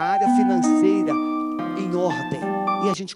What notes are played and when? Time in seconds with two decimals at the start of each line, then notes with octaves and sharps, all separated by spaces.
0.01 G5
0.26 B3
0.63 D#4
1.10 D6
1.59 F3
2.10 A5
2.42 G3
2.67 D6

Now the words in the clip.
área financeira em ordem. E a gente